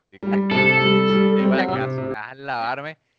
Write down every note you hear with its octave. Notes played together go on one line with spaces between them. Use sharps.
G3
C3 A4
G3
G3
C4
C3
C3